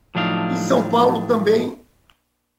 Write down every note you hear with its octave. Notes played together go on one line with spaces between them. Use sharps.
A2 F3 F#3 D4 D#4 F5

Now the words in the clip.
Em São Paulo também,